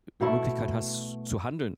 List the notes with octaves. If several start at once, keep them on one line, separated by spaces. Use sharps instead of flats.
B2 A3 E4